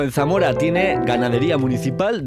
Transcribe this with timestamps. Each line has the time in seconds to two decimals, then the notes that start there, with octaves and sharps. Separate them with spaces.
0.17 B2 A4
0.37 B2 C5
0.56 A3 C5
0.75 D4 F#4
0.89 F#4
0.95 B2 E4
1.14 B2 F#4
1.33 A2 G4
1.53 A2
1.73 E3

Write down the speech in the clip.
en Zamora, tiene ganadería municipal